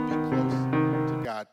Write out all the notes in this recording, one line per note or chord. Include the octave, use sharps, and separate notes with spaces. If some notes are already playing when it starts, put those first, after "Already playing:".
Already playing: D#3 B3
D#3
C3
C3
D#3
D#3